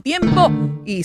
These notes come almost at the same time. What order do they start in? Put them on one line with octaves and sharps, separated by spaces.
A3 D#3 D3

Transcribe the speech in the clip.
tiempo y